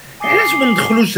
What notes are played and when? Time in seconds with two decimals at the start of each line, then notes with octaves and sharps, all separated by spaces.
0.20 G#5 D6 D#6 C7 C#7 G7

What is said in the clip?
علاش ما ندخلوش